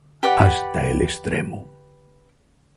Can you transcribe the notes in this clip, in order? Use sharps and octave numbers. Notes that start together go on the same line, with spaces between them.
G4 B4 D5 F#5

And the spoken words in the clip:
hasta el extremo.